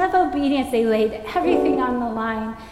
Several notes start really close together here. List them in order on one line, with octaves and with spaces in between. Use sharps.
B4 C#4 A4 F#4 D4